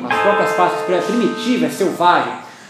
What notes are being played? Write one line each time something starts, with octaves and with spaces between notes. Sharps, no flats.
D#4 A4 C5 G#5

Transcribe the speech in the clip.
com as próprias práticas é primitiva, é selvagem.